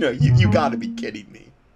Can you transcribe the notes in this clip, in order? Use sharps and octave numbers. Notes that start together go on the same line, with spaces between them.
D3
B2
G#2
G#3
A#3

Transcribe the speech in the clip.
know, you, you got to be kidding me.